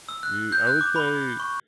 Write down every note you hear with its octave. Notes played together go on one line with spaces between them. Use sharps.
E6
F#6
G6
F#6
D6
B5
C#6